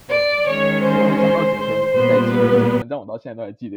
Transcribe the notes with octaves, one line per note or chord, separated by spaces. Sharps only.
D5
D#3 G#3 C#4 C#5
C5
C5
C5
A#2 G3 B3 C5
B4